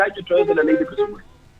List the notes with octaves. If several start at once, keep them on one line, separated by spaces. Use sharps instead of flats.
G#4
G#4
A#4
C5
G#4